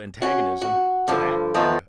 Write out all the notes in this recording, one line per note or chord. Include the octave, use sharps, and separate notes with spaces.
C#4 F#4
F#4
G2 D3 F3
D#3 F3 A3 B3 D#4 F4